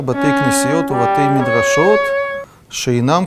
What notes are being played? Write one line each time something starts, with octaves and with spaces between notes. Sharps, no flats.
C#4
G3
C#5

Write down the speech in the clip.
בתי כנסיות ובתי מדרשות שאינם